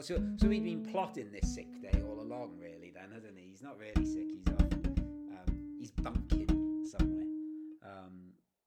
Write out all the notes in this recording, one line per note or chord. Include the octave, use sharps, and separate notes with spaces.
G#3
A3
B3
D4
D#4
D4
D4
D4
C#4
D4
D4
D#4
D4
D#4
D#4
D#4